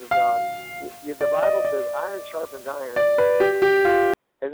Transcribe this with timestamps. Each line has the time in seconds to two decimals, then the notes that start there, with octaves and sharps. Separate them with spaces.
0.11 F5
1.21 D5
1.43 D#5
1.65 D5
2.96 D5
3.18 B4
3.40 G4
3.62 G4
3.85 F4